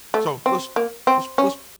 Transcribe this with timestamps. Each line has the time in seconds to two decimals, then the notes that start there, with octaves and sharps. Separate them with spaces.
0.14 A3
0.46 C4
0.76 A#3
1.07 C4
1.38 C#4